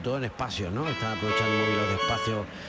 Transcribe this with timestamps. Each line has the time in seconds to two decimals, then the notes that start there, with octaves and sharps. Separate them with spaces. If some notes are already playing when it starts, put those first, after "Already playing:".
0.83 E4 E5
1.28 A4 C#5
1.97 C#5 C#6 F#6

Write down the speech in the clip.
todo en espacios, ¿no? Están aprovechando muy bien los espacios